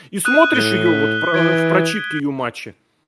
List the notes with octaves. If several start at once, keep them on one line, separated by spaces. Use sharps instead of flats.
D#6 F#6 D#7
A2 G7
B6
E3 G#6 D7 G7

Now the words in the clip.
И смотришь ее вот в прочитке ее матча.